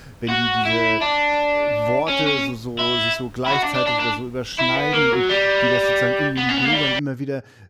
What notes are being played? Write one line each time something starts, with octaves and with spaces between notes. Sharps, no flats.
F#4
E4
D4
C#4
C#4
E4
E4
F#4
D4
D4
D4
D4
E4
B3
A#3
F#3
G3
B3
C#4
B3
A#3
G3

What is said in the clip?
wenn die diese äh, Worte so, so, sich so gleichzeitig oder so überschneiden und wie das sozusagen in den Bildern immer wieder